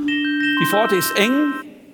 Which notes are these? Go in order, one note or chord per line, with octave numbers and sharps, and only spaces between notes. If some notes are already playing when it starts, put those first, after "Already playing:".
Already playing: D4
A#6 E7 G7
G6
A#6 E7 G7
C6
E4
E6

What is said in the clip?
Die Pforte ist eng,